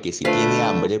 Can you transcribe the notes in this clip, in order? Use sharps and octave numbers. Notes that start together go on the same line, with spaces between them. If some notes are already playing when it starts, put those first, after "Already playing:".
D3 A3 F4 B4 C5 F5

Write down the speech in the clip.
que si tiene hambre